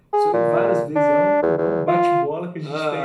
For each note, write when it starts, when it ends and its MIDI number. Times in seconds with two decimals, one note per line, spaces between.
0.13 0.30 68
0.33 0.82 46
0.95 1.39 62
1.43 1.54 40
1.58 1.82 40
1.87 2.22 65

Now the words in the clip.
Isso aí várias vezes. É um, é um bate-bola que a gente Ah.